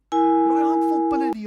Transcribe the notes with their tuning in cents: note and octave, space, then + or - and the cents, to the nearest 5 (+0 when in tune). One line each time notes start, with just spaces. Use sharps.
E4 +0 A#4 +0 G#5 +0